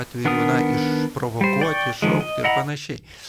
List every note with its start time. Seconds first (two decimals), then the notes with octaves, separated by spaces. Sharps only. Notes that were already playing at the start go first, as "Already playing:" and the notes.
0.25 D#3 B3 D4 A#4 D#6
1.41 G3 C5
1.61 D5 G5 C#6
2.02 D#3 F3 G#3
2.21 D#5
2.44 E4 D#5 F#5 A#5 B5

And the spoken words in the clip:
atveju, na, išprovokuoti, išaukti ir panašiai.